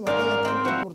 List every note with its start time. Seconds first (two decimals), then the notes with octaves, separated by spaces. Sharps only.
0.07 G#2 C#4 A#4 D5 F5
0.45 C4 G5
0.65 F3 E4 F#4